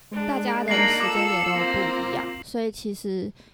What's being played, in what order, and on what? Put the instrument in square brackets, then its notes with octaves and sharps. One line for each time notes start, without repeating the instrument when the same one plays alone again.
[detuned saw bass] G#3 [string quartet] D4
[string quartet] A#3 D4 D#4 [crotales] C7 F#7
[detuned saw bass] F4 [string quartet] A4 E6 [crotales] D6
[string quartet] A#3 C4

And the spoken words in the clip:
大家的时间也都不一样，所以其实。